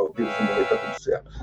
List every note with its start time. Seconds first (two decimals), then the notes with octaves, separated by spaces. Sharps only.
0.19 B4 C#5 E5 F5 G5 G#5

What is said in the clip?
o vírus e morrer, está tudo certo.